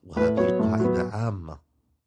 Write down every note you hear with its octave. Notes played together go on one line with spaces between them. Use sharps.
A2 B4
F#3 B3 C#5
A2
F#3 B3